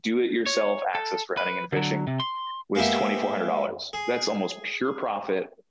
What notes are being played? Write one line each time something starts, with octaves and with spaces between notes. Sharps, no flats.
C#5
A4
B4
D3 F#3
C3
C6
G#3 A#3 B3 G4 E5
G#4